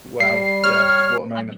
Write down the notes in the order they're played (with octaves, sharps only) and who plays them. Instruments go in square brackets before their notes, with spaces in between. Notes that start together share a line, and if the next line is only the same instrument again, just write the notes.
[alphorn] G3 [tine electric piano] C7
[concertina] C#5 [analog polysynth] F6